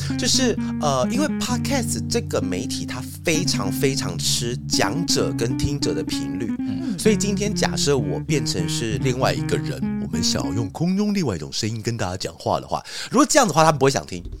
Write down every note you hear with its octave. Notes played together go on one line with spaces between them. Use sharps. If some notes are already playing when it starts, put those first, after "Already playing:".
Already playing: F2 C#3
C4
B3
A#3
G#3
G3
G#3
F#2 D3 A#3
C4
D2 C#3 C#4
C4
B3
C4
C#4
D4
C#4
C4
C2 C3 C#4
D4
D4
D4
C#4
B3
C4
D2 C#3 F#3
E3
F3
D3
D#3
D#3
C#2 C3 D#3
D3
D3
D#3
G#3
A#3
D4
C#4